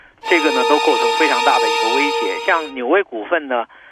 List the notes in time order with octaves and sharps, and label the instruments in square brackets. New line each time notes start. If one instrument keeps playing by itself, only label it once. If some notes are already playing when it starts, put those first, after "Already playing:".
[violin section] A#4 D#6 [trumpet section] A5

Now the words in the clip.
这个呢都构成非常大的一个威胁。像纽威股份呢，